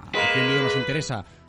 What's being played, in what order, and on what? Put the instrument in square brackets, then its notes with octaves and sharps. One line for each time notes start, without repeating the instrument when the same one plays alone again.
[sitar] G#3 A#3 [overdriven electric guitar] B4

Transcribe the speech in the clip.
aquí en Vigo nos interesa